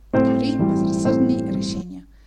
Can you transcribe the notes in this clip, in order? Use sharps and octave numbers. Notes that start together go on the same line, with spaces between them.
A2 C4 C5
E3 G3
A2 C4 C5
E3 G3